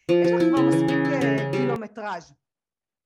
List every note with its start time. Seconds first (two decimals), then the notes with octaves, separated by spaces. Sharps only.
0.09 F3
0.24 F3
0.40 E4
0.57 C#3
0.72 E3
0.88 C#3
1.05 E4
1.21 C#3
1.38 C#3
1.53 G3